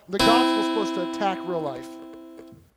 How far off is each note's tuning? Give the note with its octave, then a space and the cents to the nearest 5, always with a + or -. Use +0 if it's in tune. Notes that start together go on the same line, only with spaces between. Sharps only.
C4 -10 E4 +0 B4 +45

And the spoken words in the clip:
The gospel's supposed to attack real life.